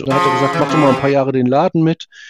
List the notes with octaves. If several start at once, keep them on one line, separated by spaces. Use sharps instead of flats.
C#3 F3
E3
C#3
C3 E3
E3
C#3